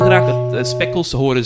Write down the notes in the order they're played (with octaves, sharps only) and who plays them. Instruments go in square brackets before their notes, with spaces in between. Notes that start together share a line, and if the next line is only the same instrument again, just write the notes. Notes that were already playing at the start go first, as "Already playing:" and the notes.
[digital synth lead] B2